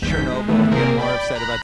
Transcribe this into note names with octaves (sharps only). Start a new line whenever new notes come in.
G1 E2 G#2 G6 B6
G#3
D#3 E3 A3 B3
C3 A#3 C4 G#4 A#4
D5 G5 B5
A#5 B5 F#6